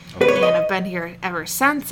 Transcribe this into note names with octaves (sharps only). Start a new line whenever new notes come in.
B4
C#5
B4
D#5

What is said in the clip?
Okay. And I've been here ever since.